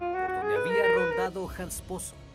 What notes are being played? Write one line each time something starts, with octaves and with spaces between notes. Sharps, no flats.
F4
F#4
F#4
G#4
B4
A#4
A#4
B4
A#4